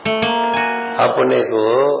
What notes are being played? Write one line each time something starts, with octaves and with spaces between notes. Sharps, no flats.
A3
A#3
F#4 G#5